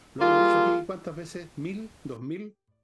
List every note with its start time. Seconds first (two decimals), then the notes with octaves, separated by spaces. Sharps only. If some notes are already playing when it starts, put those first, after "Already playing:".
0.18 G3 A#3 F4 G#4